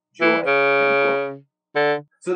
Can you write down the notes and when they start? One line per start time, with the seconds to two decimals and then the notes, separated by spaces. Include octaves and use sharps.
0.21 E3
0.46 C#3
1.76 D3